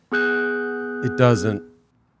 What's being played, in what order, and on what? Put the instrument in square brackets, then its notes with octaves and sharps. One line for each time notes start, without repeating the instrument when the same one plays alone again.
[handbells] B3 G#4 F#6 G6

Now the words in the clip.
it doesn't